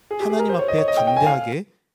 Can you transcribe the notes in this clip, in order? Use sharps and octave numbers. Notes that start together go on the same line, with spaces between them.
G#4
G4
G#4
A#4
C5
C#5
D#5
C#5
D#5
G5
G5
G#5
F5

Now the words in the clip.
하나님 앞에 담대하게